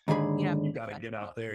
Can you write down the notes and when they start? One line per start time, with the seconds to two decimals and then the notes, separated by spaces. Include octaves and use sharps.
0.08 D#2 G#2 D3 G#4 B5